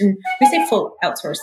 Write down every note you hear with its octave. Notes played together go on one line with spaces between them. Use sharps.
F#5
G#5
G#5